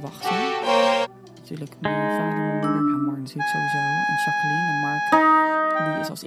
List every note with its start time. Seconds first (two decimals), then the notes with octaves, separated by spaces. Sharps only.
0.22 F#4 G4 A4
0.64 A#3 C5 C#5 G5
1.85 G#3 D#4
2.63 D4 E6
3.39 G#5
5.12 D#4
5.75 G5